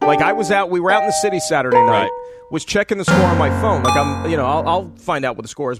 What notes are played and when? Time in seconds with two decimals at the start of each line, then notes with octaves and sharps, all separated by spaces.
0.01 D4 G4 A4
0.89 D#5 G5
1.72 B4 A#5
3.08 F#1 E3 F#3 C4 F6
3.85 G#5 D6